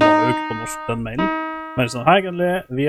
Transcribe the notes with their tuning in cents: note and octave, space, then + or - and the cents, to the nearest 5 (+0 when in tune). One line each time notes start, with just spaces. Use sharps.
D#4 -10
D#4 +35